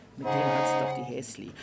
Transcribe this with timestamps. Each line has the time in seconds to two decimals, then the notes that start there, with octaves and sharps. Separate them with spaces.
0.25 C#3 D#4 G#4 C5 F#5